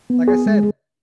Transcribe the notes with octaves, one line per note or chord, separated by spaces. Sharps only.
B3
G#4
G#3